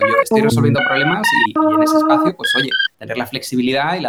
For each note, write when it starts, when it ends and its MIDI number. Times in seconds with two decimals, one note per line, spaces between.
0.01 0.22 73
0.31 0.49 57
0.51 0.75 46
0.78 1.13 78
1.24 1.45 82
1.56 2.28 63
2.44 2.63 92
2.71 2.86 91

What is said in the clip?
yo estoy resolviendo problemas y, en ese espacio, pues oye, tener la flexibilidad y la